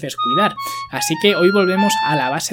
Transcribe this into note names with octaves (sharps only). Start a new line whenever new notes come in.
D#6
C#6
G#5
A#5
F6
A5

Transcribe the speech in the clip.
descuidar. Así que hoy volvemos a la base